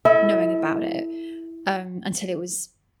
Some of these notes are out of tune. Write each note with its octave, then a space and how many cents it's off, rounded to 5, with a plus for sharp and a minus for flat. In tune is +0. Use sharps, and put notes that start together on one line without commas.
E4 +5 A4 +0 E5 -45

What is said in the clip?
knowing about it um, until it was